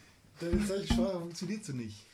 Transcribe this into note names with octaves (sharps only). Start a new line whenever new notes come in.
G#3
A#3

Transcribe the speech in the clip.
deine Zeichensprache funktioniert so nicht.